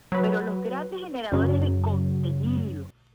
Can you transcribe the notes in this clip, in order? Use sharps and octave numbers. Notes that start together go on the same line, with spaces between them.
F#3 B4
F#2 C#3 F#3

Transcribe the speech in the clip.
pero los grandes generadores de contenido,